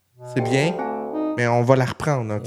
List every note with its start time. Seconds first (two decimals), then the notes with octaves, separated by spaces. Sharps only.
0.13 B2
0.39 D2 G4 G5
0.60 F3
0.79 A3 C4 G#5 A5
1.12 D#4